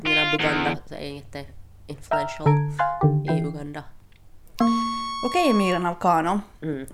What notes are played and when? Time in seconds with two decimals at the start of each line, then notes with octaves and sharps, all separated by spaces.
0.06 F4
0.40 E2
2.11 E5 G5 A#5 E6 F6
2.46 D3 A4 A#5 G#6 D7
2.79 F5 G#5 C6 F#6 A6
3.01 D3 D#3 G4
3.27 E3 E4 G5 C7
4.60 A#3 C#6